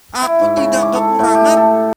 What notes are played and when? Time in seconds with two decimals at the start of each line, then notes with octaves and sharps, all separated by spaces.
0.22 E4
0.41 G#2
0.57 C#3
0.83 D6
0.95 A4
1.19 A2
1.35 G4
1.57 A4